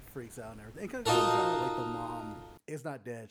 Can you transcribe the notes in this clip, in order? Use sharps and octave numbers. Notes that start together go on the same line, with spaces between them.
D#4 F4 F#4 A4 A#4